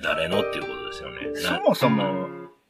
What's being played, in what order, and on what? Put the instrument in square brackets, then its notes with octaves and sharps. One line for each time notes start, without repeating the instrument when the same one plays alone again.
[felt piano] D#5 E6
[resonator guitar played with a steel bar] G4 D#5 [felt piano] A#4 D5
[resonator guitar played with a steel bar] G4
[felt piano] D4 A4
[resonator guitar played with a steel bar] C#3 F3 [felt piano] B5